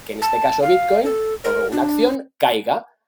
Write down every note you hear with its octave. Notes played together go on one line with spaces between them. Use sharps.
A5
F5
A4
A#4
D4